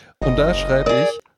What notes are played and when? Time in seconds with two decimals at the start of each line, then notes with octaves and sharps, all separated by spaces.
0.22 F#1 D#5
0.86 G#4 A#4 D5